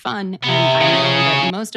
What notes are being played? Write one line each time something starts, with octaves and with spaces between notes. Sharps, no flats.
C3 B3 E4
C#3 C#4 G#4